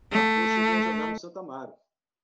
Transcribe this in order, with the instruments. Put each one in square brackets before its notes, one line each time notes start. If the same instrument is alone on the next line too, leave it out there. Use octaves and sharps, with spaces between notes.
[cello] A3